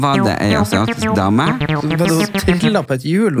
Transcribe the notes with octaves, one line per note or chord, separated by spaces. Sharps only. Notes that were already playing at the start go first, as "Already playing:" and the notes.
G3
A3
G#3
A#3
A#3
A3
D#3
D3
D#3
D3
E3
G3
G#3
G3
F3
D#3